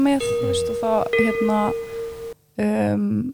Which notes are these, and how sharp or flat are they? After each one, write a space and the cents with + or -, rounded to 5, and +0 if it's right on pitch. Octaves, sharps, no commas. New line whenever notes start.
A#4 +30
A#4 -25